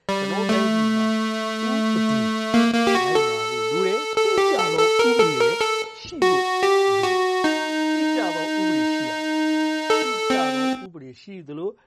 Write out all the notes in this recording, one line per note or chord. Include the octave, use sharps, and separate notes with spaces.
G3
A3
A#3
A#3
G4
F#4
A4
A4
G4
A4
A4
A#4
A4
A#4
A4
F#4
G4
F#4
D#4
A4
C4